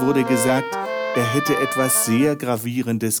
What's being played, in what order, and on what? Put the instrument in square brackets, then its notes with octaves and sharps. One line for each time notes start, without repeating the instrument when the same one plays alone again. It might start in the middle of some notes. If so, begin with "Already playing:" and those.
Already playing: [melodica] A#3
[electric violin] C5
A#4
[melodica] G3
[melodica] A3 [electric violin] C5
[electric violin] D5
[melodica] G3
A3
G3
A3
A3
A#3
D4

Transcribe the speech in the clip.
wurde gesagt, er hätte etwas sehr Gravierendes